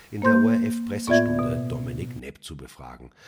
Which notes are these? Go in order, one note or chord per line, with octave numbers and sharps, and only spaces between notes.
A#3 C5 C6 G6
A2 B3 F4 D5 E5 G#6
B2